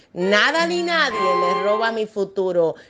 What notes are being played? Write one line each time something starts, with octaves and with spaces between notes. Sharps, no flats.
A#4 B4
F#3
G4 G#4 C6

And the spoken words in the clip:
Nada ni nadie me roba mi futuro.